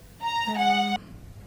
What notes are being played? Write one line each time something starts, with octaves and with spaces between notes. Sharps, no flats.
A#5
F#5